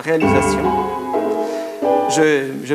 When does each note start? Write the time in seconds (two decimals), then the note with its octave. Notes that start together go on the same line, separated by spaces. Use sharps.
0.20 D2 G2 A3 G4 C#7 E7
0.63 C4 F#4 G#4 G#5 B5
1.13 A3 D#4 G#4 A#4 E5
1.82 D4 G#4 B4 G5